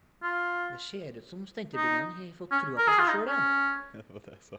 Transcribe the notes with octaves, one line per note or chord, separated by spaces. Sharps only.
F4
D#4
C#4
A#4
G#4
F4
D#4
C#4